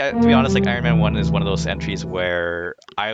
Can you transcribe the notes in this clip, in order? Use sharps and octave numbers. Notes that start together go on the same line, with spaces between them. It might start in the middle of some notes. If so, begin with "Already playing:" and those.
F2 C3 A#3
G3
D2 C3 E3
E3
D2 C3
E3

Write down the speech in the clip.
Uh, to be honest, like Iron Man One is one of those entries where I